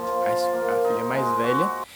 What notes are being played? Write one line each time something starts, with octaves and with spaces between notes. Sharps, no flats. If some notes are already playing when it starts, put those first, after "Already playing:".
Already playing: F3 A#3
F4
A#3
D#4
G#3
F#4